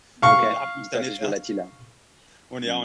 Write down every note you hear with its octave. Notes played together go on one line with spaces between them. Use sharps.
F5 C#6